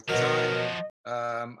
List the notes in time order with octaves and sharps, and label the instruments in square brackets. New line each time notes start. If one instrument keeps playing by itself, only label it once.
[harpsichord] B2 F#3 [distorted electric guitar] F3 F#4 [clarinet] A#4 [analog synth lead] D#5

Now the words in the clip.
time. Um,